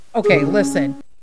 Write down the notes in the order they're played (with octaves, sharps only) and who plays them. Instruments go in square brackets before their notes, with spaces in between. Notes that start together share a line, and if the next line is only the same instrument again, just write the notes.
[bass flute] G#4
D3
C#4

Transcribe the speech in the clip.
Okay, listen,